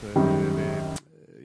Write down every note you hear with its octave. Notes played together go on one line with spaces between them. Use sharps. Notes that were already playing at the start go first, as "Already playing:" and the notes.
F#2 D#3 G3